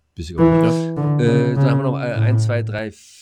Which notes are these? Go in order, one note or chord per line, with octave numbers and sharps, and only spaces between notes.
E3
D3
C#3
C#3
A2